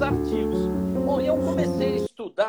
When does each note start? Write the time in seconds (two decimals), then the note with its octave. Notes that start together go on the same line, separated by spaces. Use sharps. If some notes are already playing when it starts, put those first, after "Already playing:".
Already playing: D2
0.11 D2
0.32 A3
0.53 F#3
0.74 F#2
0.95 C4
1.16 C4
1.36 F#2
1.57 F3
1.78 G#3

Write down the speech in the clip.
artigos. Bom, eu comecei a estudar